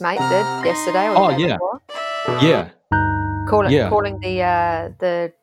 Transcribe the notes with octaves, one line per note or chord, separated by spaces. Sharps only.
C3 F#5 A#5 F6
D#4 C6 A#6
D5 E5
B2 A4
D2 G2 D#4 A#5 F#6 G6